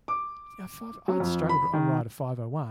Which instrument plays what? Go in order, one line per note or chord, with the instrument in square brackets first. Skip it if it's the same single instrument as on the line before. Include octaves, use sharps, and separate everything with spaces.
[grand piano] D6
F#3
F2
B5
D#3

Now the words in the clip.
five, I'd struggle to ride a 501.